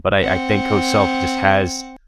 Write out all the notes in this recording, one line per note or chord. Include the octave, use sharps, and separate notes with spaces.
C4 F#5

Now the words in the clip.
but I, I, think Coach Self just has.